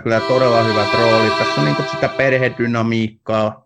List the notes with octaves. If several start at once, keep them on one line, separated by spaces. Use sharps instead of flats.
E4 G4